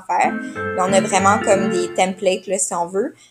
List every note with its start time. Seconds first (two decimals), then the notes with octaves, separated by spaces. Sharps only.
0.24 A3 C4 D#4
0.56 G2 A4 C5
0.88 D3 A3 G4 A#4
1.01 A#4
1.10 A4
1.20 G2 G4
1.31 A#4
1.41 F4 A4
1.53 D3 A3
1.63 F4 A4